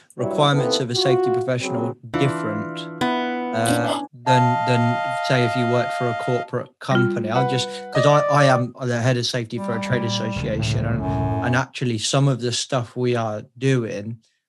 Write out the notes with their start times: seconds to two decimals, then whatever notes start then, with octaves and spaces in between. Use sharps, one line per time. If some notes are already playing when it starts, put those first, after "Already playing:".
0.19 G2 F#3 G3 E4 C#5
0.53 D#2 B3 C4 E4 A4
0.94 F4 F#4
1.61 C#3 F#3 C4 G#4 B4
2.14 E3 D4 F4
3.01 B3 E4
3.68 C#4 D4
4.26 D#5 F5 A5
6.91 G3 F4
7.35 B4 F#5
7.95 D5 D#5
9.56 G3
9.92 A#2
10.36 E1 C#2 D3
10.59 A2
10.96 F#2